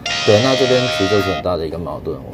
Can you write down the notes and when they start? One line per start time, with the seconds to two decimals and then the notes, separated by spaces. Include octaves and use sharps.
0.06 D#5 F5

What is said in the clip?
对，那这边其实就是很大的一个矛盾。